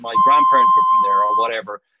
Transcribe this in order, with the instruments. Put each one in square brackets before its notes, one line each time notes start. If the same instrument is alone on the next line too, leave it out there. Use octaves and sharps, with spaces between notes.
[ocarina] C6